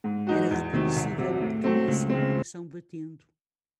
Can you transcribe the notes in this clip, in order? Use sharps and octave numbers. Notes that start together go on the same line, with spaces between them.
G#2
E3 G#3 D#4 F#4
E2
C3 D#3 F#3
C2
C3 F#3
A2
F#3 A3 C4
C#2
C#3 G#3 C4